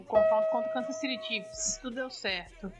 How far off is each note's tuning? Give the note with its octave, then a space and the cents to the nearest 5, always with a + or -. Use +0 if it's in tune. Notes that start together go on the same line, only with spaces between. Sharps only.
D#5 +45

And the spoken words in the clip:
o confronto contra o Kansas City Chiefs. Tudo deu certo.